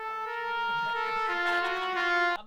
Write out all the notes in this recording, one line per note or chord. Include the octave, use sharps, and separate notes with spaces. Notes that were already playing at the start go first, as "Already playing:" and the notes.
Already playing: A4
A#4
A4
F4
F#4
F4